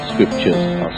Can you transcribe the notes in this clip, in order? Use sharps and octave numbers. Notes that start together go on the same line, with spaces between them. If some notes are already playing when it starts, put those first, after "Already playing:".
Already playing: D3
A3
C4
F3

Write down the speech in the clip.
scriptures. I'll